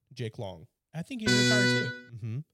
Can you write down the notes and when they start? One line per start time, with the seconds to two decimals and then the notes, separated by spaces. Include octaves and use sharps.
1.27 B2 B4